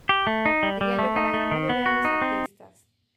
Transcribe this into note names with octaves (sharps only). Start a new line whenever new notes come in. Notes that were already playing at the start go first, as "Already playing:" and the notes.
G4
A3
D#4
G3
G3
A3
D#4
A3
D#3
B3
F#4
D#4
C4